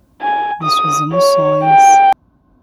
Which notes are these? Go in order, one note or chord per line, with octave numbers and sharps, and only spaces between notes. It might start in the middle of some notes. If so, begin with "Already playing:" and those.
G#5
D#6
C#5
G5